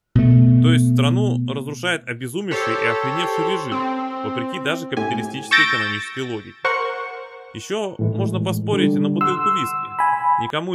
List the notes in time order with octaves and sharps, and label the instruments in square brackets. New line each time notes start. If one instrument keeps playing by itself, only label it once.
[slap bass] B2 A3
[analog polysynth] G4 A4 C5 C#5
C4
[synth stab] A2 G4 G#5
C#6 E6 G6 A6 A#6 D7
A#4 C5 F#5 C#6
[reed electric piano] A2 E3 G#3
D3 G3
[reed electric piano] F#5 C6 [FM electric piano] E6
[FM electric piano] G#5 B5